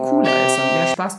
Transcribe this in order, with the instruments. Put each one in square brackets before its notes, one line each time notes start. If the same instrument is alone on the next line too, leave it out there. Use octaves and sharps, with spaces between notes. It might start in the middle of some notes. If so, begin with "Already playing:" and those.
Already playing: [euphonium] C3
[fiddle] G4
[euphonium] C3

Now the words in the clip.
cooler ist und mehr Spaß